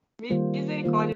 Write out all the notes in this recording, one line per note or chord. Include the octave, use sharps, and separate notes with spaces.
D#3 G3 A#3 F4 C5
D#3 G3 A#3 F4 C5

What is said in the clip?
Misericórdia.